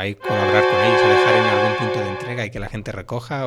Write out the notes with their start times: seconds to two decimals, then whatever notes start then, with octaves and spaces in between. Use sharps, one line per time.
0.24 F#4 C5 D5 G#5 A5